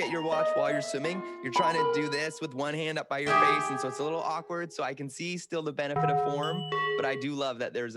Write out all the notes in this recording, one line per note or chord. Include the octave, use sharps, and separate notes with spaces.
A#5
D#5
E5
F4
B5
A#4
G4 G#4 E5 G5
D#3
F#7
G#4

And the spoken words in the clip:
at your watch while you're swimming, you're trying to do this with one hand up by your face. And so it's a little awkward. So I can see still the benefit of form, but I do love that there's